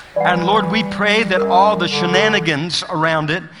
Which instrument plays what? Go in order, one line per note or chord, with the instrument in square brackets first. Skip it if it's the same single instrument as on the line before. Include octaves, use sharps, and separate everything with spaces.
[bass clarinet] E3 [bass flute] G3 [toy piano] D5 F#5
[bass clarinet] F#2 [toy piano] A#4
[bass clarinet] D3
[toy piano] A4